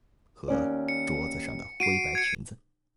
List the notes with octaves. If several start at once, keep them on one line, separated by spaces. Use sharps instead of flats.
D#2 C#4 D5
C#7
F#4 C7 D7 D#7
G#6 C#7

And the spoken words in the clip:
和桌子上的灰白裙子，